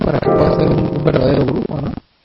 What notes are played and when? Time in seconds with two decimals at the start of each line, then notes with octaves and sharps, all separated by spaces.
0.25 F3 A3 D#4 G4